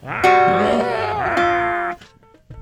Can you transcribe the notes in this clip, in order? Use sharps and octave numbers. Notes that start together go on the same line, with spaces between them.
G3 F#4
F4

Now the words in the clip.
Ah.